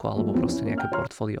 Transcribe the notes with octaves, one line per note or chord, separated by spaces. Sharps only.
F3 G3 A3 A#3
E2 F3 C4 C#4 E4
C#4 E4
A#3 C#4
G5 F6
C#5 A#5 C6 F6